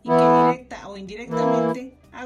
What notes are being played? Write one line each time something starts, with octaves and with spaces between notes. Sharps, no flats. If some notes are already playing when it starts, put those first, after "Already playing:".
E3 B3 E4
E3 A#3 E4